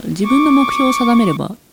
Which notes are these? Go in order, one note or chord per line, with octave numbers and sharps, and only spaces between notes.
C#6 D6